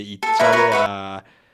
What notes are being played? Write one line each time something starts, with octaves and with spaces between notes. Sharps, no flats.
A4
E4 A#4 B4 C#6
A#4 B4 C#5
B4 C#5 E5